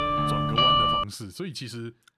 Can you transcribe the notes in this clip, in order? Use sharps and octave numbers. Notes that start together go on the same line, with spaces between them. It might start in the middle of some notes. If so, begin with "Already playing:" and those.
Already playing: D3 D5
D2
D#2 D5